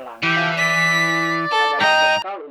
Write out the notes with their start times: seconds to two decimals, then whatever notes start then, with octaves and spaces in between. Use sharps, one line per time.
0.23 E3 G4
0.57 D5 B6
1.51 A4
1.81 G#2 D#5 G5 A#5